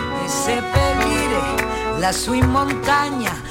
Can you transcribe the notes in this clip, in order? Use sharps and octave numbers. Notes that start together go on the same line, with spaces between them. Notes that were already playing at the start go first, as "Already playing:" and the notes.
Already playing: B5
C#4
C#4
F#4 C#6
F#4
B5
F#4 C#6
A3 D#6
A4 B5
C#6
C#4 D#6
A3 E6
A4
E6
A3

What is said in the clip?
E seppellire lassù in montagna,